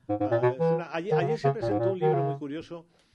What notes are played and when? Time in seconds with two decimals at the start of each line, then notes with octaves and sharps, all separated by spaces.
0.09 G#2
0.20 G#2
0.31 A#2
0.42 B2
0.60 E3
1.11 D#3
1.21 C#3
1.28 D#3
1.44 C#3
1.62 A#2
1.70 G#2
1.79 A#2
2.01 D#3
2.13 C#3